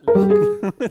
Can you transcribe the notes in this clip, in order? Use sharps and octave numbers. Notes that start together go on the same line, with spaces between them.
A#4
G3
G4
G#4